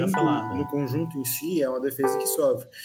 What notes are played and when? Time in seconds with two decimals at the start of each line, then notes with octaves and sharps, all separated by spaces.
0.14 F#5 A5 B5 F#6
2.04 G4 A4 B4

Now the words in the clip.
não, falar, no né? conjunto em si é uma defesa que sofre.